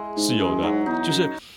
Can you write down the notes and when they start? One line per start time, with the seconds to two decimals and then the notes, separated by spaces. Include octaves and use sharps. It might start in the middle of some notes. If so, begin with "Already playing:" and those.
Already playing: G#3 E4
0.17 G#2
0.39 F#2 G#3
0.63 G#2 F#3
0.86 E2 D#4
1.09 F#2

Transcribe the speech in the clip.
是有的，就是